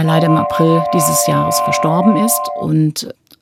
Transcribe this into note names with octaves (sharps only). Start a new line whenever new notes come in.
D5 F5 F#5 C6